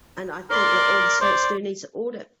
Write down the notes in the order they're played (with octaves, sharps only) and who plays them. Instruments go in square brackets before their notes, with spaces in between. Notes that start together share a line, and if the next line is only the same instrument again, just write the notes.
[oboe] A#4 [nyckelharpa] D5 C6
[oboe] C5 [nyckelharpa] D5